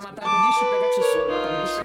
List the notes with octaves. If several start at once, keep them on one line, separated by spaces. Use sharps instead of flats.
A5 D6
B4
A#4 C#5
D#4 F4